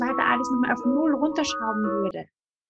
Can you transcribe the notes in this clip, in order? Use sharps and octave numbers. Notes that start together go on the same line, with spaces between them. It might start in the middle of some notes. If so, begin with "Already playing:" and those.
Already playing: E4 B4
C#6 E6
B5 D#6
D#4 A#4 C#5
A#5 C#6
D#6 F#6
D#6 F#6
E4 A#4 C#5 C#6 E6